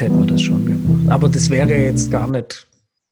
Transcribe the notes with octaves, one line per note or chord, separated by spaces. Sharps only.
E3 G3 B3
E2 C3 E3
C2 B2 A3 D4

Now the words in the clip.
hätten wir das schon gemacht. Aber das wäre jetzt gar nicht,